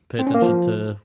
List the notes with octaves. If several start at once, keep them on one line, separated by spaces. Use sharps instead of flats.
C4
C#4
A#3
F3